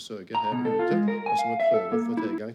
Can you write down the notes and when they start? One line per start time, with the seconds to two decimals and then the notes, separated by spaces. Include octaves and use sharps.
0.35 A#5
0.52 B2
0.65 A4
0.79 F4
0.91 G#3
1.08 A#4
1.26 G#5
1.39 F5
1.60 E5
1.74 A4
1.92 A#3
2.17 E4